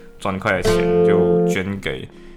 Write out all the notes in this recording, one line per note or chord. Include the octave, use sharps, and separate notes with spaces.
F3 A3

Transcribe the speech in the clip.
砖块的钱就捐给